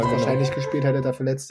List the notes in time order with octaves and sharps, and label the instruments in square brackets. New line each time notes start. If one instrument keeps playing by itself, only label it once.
[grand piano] C5 B5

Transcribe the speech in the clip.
genau. wahrscheinlich gespielt hätte, der verletzt